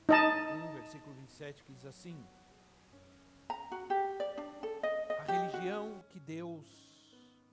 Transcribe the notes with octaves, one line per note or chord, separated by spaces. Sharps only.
D#4 D#5 A5
A#5
F#4
G4
D5
D4
A4
D#5
D#5
G4
F#4